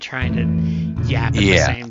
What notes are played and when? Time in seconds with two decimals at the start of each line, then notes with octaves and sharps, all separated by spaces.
0.22 F2 E3 A3
0.96 E1 A#2 C#3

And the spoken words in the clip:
trying to yap at the same